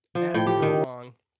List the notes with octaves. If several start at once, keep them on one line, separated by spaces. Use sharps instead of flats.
F3
A2 G5
G4
D#3